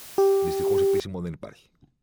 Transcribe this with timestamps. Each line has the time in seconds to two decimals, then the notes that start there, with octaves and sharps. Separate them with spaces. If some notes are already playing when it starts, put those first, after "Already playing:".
0.18 G4